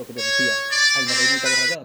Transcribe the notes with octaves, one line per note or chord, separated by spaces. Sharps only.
C#5
D5
C4
B4